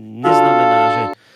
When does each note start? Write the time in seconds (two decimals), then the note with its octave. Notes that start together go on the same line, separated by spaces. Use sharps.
0.24 D4 F4 F#4 A4 F5